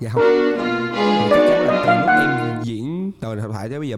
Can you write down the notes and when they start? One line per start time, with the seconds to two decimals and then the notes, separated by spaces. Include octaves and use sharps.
0.17 B3 D4 F#4 A#4
0.56 B2 A#3 F4
0.93 G#3 D4 F4 G#4 B4
1.31 B3 D#4 F#4 D5
1.68 F#3 D4 F4 D#5
1.88 F5
2.06 D#3 A#3 F4 F#5